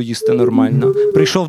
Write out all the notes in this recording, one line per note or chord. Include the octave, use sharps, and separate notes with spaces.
A4
F#4
C4
C#3
G4
G#4
G4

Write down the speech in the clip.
їсти нормально. Прийшов